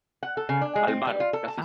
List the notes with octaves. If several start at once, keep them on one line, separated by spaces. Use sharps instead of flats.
F#5
A4
C#3
D4
G#3
C4
G3
F4
A4
A5